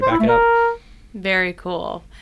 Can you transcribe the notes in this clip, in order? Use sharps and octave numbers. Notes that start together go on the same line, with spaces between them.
C5
E4
A3
A#4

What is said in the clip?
to back it up. Very cool.